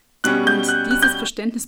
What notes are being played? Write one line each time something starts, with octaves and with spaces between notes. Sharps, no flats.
B2 G3 C#4 F#6
G6
F#6
F#6
G6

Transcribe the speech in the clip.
und dieses Verständnis